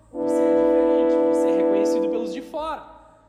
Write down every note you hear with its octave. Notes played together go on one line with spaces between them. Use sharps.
B3 D4 E4 B4